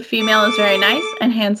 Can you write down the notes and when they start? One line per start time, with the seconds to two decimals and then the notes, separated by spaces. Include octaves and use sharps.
0.18 A4 D6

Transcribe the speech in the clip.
female is very nice and hands